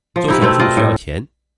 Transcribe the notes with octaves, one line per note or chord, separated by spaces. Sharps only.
F3
D#4 E4 G4
B2 A3 C4
F4 D5 D#5
A2